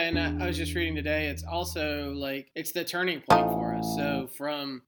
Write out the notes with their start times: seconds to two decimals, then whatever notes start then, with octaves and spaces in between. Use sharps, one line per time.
0.13 E2 D4
3.30 A1 F3 A3 D#4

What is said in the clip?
and I, was just reading today. It's also like it's the turning point for us. So from